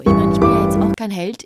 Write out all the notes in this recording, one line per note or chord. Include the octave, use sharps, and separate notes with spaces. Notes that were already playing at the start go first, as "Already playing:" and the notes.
A1 G2 E3 G3 C#6
A1 G2 E3 G3 D6
E3 G3